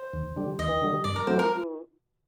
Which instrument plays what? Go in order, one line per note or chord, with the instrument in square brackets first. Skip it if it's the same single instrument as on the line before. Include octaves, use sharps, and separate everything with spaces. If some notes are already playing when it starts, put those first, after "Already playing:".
Already playing: [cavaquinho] C5
[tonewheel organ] D#2
D3 G3
[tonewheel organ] D#2 [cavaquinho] D#5
[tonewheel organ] D3 G3
[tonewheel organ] G2 [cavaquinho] D5
[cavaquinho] A#4
[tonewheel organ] F#3 A3 C4 [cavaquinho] C5
[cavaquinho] A#4